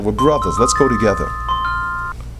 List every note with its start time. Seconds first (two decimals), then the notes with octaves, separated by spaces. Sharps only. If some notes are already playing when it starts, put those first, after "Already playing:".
0.19 C6
0.42 E6
0.57 D#6
0.76 A6
1.49 C6
1.65 F6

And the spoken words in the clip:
we're brothers, let's go together.